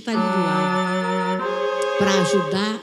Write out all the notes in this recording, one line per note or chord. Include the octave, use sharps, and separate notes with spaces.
F#3 D4 A6
A#4
G#4 C5 C#5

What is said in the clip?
está ali do lado, para ajudar